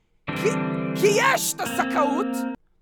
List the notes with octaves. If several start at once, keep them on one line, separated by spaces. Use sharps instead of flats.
D3 E3 G3 C4 D4
A#3 C4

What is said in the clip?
כי, כי יש את הזכאות,